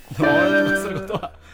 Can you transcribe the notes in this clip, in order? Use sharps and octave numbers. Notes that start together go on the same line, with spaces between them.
D4 E4 D5 G6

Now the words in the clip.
飲んだりとかすることは